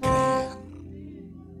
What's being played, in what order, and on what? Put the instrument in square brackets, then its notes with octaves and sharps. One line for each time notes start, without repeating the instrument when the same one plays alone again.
[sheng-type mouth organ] C4